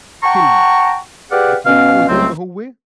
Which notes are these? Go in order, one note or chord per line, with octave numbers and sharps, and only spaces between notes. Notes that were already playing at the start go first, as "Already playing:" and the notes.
F#5 G5 A5 A#5 C#6
G4 G#4 B4 D5 F5 F#5
B2 B3 C#4 F5
C#2 F#3 A3 C4